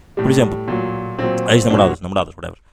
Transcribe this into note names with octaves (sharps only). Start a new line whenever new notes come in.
A2 G3
A#2 F#3
A#2 F#3 C4
A#2 F#3 D4 F#4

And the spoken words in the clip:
Por exemplo, ex-namoradas, namoradas, whatever.